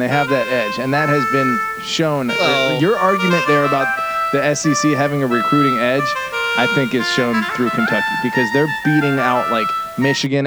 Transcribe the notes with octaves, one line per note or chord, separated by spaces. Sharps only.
A#4
C5
A4
A#4
D5
D5
A#4
C5
D5
E5
G5
E5
D5
E5
D5
C5
A#4
F4
E4
F4
A4
E5
F5
A5
A#5
A#5
A5
G5
F5
D5
E5
A#5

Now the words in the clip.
they have that edge, and that has been shown. Uh, Well- your argument there about the SEC having a recruiting edge, I think, is shown through Kentucky because they're beating out like Michigan